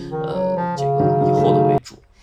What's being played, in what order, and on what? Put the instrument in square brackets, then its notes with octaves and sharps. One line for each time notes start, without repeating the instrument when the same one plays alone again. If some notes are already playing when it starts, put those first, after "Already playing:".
Already playing: [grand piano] C#3 F3
[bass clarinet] D#3
F#3
F3
C#3
[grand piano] D#3 F#3
D#3 F#3
A3
D#3 F#3